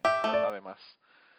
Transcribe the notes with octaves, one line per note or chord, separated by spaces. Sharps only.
G4 E5
A3
D5